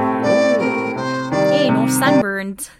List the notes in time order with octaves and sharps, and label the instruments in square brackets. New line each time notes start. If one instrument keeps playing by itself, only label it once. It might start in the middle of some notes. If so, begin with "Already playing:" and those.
Already playing: [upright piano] A2 A3 C4 G4
[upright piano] A2 [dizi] D5
[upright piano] A3 C4 G4 [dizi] A#4
[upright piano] C3 [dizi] C5
[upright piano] D#3 G3 [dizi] D5
[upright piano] C3
[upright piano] D#3 G3 [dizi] D5